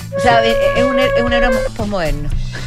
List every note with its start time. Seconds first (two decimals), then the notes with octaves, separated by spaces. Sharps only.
0.12 C#5
1.31 C#5
1.46 C5